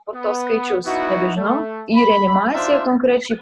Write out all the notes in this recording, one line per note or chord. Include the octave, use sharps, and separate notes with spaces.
B3
B3 D#4 E4 F#4
A3
B5
D4 D#4 F4 C5 E5